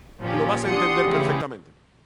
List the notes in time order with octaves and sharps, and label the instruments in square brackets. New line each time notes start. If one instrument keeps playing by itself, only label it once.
[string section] A#2 F3 C#4 G4
D4 G4 F#5 C6 D#6 C#7
C#3 E3 A3 E4 G4 G#4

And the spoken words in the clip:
lo vas a entender perfectamente.